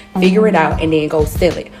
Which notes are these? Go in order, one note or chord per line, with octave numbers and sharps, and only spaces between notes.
F#3
F#3
D#4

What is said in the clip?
figure it out, and then go sell it.